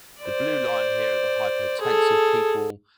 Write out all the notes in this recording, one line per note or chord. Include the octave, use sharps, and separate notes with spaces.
C5 D5
G#4 A4